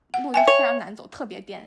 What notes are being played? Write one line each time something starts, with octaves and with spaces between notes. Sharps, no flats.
F#5
E5 G5 G#5
C#5